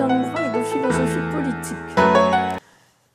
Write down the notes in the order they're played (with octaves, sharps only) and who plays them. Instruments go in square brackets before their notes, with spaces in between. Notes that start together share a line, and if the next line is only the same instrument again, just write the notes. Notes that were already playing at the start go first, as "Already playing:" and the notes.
Already playing: [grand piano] A2 E3 B3
F#5
E5
A4
A4
B4
E2 E3 A3 A4
F#2 F#3 A3 B4
C#5
F#5